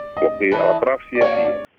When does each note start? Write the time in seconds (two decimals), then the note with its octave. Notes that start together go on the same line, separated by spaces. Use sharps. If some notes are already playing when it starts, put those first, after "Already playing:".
Already playing: D5
0.17 D#5
0.51 E3 A3 D4
1.15 D5
1.21 A#3 D4 F#4 C#5
1.33 D5
1.45 D5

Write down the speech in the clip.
واطراف سياسية